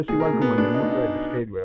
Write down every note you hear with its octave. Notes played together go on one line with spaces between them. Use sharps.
B2 G#4
A#4
G#4
B2
B3
B2 D4
D#4
B2
D#4